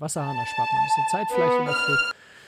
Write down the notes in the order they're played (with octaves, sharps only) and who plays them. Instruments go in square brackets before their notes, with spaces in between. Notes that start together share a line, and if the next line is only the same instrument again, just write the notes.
[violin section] A5
B3
F6